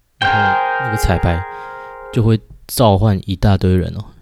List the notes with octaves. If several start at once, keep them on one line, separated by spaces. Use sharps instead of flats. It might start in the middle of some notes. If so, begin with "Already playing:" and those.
G#4 A#4 C5 G5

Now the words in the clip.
然后那个彩排就会召唤一大堆人哦。